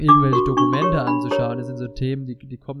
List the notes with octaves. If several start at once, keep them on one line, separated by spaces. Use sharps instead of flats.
D4 D6
F#4 A#4 C#6
D4 C#6
C6
G4 A#4 C#5 C#6
D4 B5
G4 A#4 C#5 A#5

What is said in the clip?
irgendwelche Dokumente anzuschauen. Das sind so Themen, die, die kommen